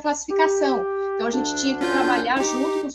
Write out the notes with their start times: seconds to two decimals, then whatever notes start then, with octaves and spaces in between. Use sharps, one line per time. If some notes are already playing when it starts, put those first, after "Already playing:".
0.30 G4
1.32 D2 D4
1.81 C#4 F4 G6
2.37 D#4 G4